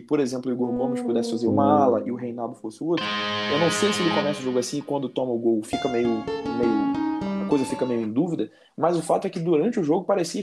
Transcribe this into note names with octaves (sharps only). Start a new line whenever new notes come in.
B3
A#3
G#2 C4
G#3 C5
F5
C#4
A4
C#4
C#4
D#4
G3
A5
C#5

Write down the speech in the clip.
por exemplo, o Igor Gomes pudesse fazer uma ala e o Reinaldo fosse o outro. Eu não sei se ele começa o jogo assim e quando toma o gol fica meio, meio. a coisa fica meio em dúvida, mas o fato é que durante o jogo parecia